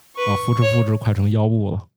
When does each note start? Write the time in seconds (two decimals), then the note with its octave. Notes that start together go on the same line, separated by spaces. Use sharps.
0.17 B4 C#6
0.62 C#5